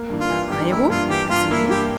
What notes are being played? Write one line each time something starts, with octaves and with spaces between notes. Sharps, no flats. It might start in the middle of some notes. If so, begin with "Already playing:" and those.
Already playing: A#3
G2
F4
E3
G2 G4
A#3 E4
G2 F4
E3 G4
G2 F4
A#3 E4
G2 G4